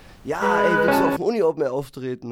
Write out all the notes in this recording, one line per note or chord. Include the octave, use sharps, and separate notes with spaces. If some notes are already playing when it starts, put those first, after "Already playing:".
G#3 B4
C#4 A5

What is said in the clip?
Ja, ey, willst du auf dem Uni Open Air auftreten?